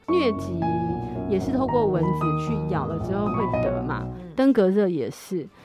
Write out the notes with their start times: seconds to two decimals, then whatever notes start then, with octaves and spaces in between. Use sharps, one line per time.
0.08 F#2 C#6
0.35 F#1
0.62 A#2 G#5
0.88 B1
1.15 F#2
1.41 G#1
1.68 D#3 A#5
1.95 D#2
2.03 B5
2.21 D#3 D#6
2.47 D#2
2.74 G#2
3.00 A#1
3.26 B2 D#6
3.34 C#6
3.40 B5
3.53 B1 D#5
3.66 C#5